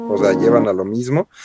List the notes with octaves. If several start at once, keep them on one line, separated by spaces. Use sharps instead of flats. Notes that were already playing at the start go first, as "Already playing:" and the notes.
Already playing: A#3
D#3 F#3 C#4
F#4
F#3 C#4 D#4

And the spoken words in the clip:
O sea, llevan a lo mismo,